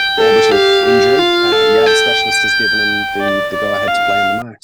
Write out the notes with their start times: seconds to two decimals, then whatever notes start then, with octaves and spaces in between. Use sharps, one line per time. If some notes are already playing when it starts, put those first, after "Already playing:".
Already playing: G5
0.19 A4
0.52 G4 F5
0.85 G4
1.19 F4
1.53 A4
1.86 G5
3.21 D5
3.54 D5
3.88 F5